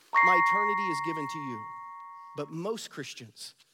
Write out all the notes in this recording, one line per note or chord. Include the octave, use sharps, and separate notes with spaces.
A#5 C#6 A#6 C7